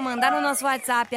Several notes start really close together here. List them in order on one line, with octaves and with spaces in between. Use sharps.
F#5 G#6 D#6 F#6